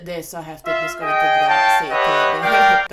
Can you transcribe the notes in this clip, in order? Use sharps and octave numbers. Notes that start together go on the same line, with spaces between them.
F4 E5
G#4 D#5 G5
E4 C#5 F5 G5 A5
G4 B4 C#5 D#5 E5 F#5
A#4 D5 F5 G5